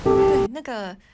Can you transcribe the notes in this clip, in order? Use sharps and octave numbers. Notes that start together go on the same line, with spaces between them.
C2 G4 A4